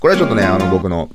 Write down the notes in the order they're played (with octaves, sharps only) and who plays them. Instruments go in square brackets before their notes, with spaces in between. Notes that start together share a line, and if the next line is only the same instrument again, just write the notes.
[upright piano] F2 F3 G#3 [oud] A#3 C#4
[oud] C#4 F4
F4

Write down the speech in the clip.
これはちょっとね、あの僕の